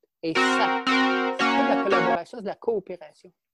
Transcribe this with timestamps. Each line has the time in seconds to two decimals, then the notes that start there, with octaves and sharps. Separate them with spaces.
0.35 C4 F#4 A#4
0.87 C4 F#4 A#4
1.39 A#3 C#4 F#4 C#5
1.90 A#3 C#4 F#4 C#5